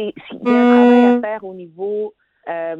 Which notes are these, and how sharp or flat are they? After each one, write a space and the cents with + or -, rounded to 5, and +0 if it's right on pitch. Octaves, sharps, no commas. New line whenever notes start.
B3 -25